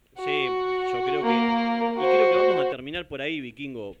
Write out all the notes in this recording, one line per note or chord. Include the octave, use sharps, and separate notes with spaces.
F#4
A#3 A#4
F#4 C5